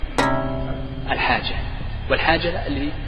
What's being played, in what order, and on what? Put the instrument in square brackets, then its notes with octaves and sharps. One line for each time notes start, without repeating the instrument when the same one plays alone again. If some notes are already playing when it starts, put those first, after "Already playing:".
[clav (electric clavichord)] C3 [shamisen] G3 D#4 [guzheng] C#4 E4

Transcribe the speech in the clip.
الحاجة. والحاجة اللي